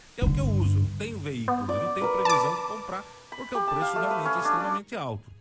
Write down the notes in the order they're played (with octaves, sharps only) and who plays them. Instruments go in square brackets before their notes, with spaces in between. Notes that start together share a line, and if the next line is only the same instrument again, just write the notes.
[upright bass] G2 D3
[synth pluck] B3
[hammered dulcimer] D5 D6
A#4 B4
[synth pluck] A5 D6
[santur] B5
G4
A5
F5
A3
B4
C#4
D4
D5